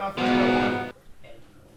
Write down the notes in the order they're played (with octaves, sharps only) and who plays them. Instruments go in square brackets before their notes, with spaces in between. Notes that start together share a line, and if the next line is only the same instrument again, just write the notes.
[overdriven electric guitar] G#2 F3 [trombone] B2 [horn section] B3